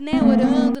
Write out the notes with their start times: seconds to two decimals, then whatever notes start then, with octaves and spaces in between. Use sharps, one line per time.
0.13 C4
0.21 A3 B3
0.43 A#3 C4